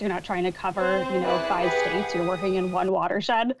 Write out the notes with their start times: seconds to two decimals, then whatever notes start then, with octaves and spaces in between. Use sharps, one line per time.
0.76 C4 C5
1.25 E4 G#4 B4 D5 F#6
1.61 G4 G#4 B4 F#5
2.05 D#6